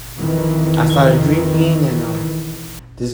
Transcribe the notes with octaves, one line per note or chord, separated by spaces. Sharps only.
F2 D#3 E3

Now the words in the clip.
I started drinking, and um, this